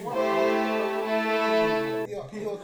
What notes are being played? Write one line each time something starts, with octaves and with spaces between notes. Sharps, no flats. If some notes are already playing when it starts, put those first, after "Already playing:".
A3 E4 G4 C5
A3 E4 A4